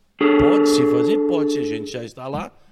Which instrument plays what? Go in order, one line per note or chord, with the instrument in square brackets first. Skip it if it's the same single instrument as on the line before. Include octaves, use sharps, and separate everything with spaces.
[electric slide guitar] D4 G#4 A4